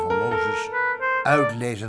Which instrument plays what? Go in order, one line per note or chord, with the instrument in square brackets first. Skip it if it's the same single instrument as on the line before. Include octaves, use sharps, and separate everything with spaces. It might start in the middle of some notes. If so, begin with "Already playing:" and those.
Already playing: [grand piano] A4
A#4
[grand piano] A4 [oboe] A#4
[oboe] B4
C5
D5